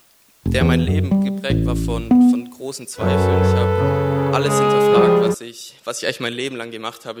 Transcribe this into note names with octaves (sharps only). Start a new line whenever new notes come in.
F1
E2
F#2
G3
A1
B3
F#2 F#3 A4 B4
C#3
G#3 G#4
F3 G3